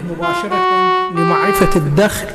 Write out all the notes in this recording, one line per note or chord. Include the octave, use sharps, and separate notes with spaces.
F4
F#4
G4